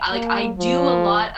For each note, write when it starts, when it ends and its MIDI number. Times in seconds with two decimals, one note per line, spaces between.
0.12 0.50 58
0.59 1.23 53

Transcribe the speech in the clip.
I like I do a lot